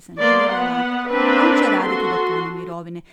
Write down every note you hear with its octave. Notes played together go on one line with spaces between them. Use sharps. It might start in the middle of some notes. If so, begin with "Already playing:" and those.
A#3 B3 D5 C6
B3 F#5
A#3 C4 D4 B4
F#4 A4 C6